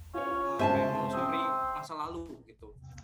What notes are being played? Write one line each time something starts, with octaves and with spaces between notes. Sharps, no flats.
C#4 F4 C#5
C#3 G#3 C4 C5 E5 G#5 A5
C4 C6 D#6